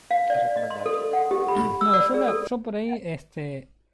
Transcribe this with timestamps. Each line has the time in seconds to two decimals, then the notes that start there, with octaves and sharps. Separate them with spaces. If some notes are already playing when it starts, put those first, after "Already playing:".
0.11 F5
0.30 D5
0.57 D#5
0.70 C6
0.86 A4
1.13 F#5
1.31 G4
1.48 B5
1.81 E6
1.94 D5
2.14 G#4
2.28 A4